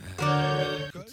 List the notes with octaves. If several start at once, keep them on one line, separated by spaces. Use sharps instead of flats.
D3 F#4 A#4 C#5 D5 G6